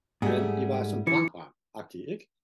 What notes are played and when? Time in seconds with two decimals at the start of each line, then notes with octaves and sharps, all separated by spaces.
0.22 G#2 G3 A3 G#4 F#5
1.07 E3 C#7